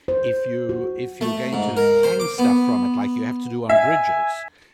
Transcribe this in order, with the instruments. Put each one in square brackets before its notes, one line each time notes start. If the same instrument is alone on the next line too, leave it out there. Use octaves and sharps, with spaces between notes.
[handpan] C5
F#4
[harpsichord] A3
G#2
A#4
C5
D6
B3
[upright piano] E5 [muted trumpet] G#5